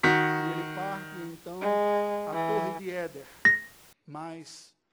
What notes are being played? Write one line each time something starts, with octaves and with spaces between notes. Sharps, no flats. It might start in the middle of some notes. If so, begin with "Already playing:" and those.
D#3 F#4 B6
G#3
E3
A#6